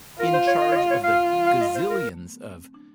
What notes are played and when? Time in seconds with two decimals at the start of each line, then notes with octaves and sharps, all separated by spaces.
0.19 F4 A#4
0.33 C5
0.47 C#5
0.62 D#5
0.72 C#5
0.76 D#5
0.91 C#5
1.04 F4 F5
1.47 F5
1.61 D#5
1.75 C5
1.90 A#4